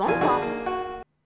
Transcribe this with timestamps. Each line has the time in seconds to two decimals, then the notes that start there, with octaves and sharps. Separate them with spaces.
0.07 F2 B2 E3 D4 F5 G#5
0.21 D3 D#4 F#4 G#4
0.42 A#3
0.66 F#4